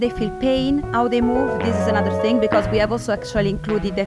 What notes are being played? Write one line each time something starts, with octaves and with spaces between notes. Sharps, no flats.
C#3 F#4
E3
G#3
A3
D#3
C#3
A2 F#4
G#2 A4
G#2 B4
E2 E5
F#2
D#5
C#5
A4
C#5
D#5
C#5
D#5
E2 D#5
G#2
A2
B2
C#3 B4
D#3
D#3
E3
F#3
D#5